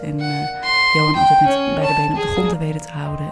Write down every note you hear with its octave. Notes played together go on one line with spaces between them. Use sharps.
F#5
C6
G5
C#4
A5
G#4